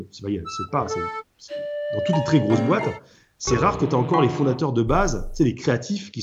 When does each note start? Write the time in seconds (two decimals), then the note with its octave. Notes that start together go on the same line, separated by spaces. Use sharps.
0.46 E6
0.70 D3
0.89 A4
1.49 D5
2.13 G#5 A#5
2.50 C#3 A#3 C4
2.79 A4 A#5 C7
3.47 A#1 F2 D3 G4 A#4
3.80 D3 E3
4.13 F4 F#5 C#6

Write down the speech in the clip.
c'est pas, dans toutes les très grosses boîtes, c'est rare que tu as encore les fondateurs de base, tu sais, les créatifs qui